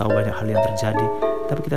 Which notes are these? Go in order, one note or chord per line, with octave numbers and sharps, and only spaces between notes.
F#4 B4 C#5 D#5
C#5 E5 A#5
D#4 G#4
F4 G4 A4 E5